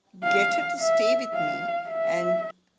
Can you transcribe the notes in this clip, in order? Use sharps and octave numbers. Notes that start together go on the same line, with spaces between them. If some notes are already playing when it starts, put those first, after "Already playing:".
F5
E5
F5
E5